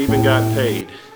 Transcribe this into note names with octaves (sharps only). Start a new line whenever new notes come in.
A2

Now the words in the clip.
even got paid